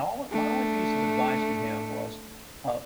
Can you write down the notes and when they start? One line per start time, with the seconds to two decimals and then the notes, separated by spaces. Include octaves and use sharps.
0.30 A3 D4